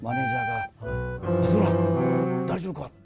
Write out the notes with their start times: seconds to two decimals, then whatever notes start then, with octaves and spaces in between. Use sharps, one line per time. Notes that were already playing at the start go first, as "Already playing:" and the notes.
0.10 G5
0.84 B1 B4
1.20 G2 E3 F3
1.96 C3 F#3